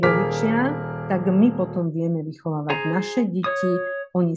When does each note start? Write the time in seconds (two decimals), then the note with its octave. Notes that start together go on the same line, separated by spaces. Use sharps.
0.03 D#1 G#4 A#4 D6 F6 B6
2.70 G#4 C5 G#5 A#5
3.44 C#5 D#6